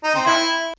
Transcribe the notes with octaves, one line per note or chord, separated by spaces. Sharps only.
D#4
C4
E4